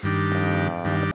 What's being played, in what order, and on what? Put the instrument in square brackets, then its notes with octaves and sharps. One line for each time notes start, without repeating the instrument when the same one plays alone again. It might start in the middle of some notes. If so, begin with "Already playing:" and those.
[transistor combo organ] G2 D#3 G3 D4
G2 D#3 G3 D4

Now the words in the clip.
э,